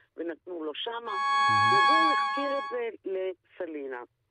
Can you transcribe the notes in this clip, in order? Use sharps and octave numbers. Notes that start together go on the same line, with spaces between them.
G#5 C#6